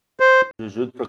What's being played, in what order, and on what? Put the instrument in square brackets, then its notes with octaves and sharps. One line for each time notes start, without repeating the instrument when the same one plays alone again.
[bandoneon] C5